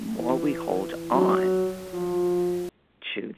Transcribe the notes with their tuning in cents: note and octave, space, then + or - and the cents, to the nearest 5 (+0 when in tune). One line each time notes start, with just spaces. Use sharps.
E3 +20
F#3 +10
F3 +25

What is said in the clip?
more we hold on to